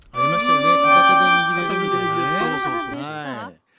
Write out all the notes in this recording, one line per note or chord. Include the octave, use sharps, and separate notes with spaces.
D5 D6
G5 D6
G4